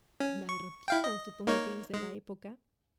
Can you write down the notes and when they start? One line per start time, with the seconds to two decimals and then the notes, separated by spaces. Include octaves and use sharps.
0.20 C#4
0.49 C#6
0.88 E4 F5 G5
1.04 D#5
1.47 A#3 D#4 C#5
1.94 G#3